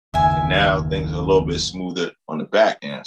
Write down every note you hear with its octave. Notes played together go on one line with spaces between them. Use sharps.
F#1 D#2 E5 G#5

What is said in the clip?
and now things are a little bit smoother on the back end.